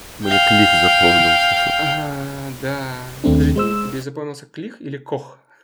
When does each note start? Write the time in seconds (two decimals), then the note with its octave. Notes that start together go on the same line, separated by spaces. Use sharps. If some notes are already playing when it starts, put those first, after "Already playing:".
0.25 F5 G5
3.24 D#2 A3 C4 D4
3.56 G#3 C5 E6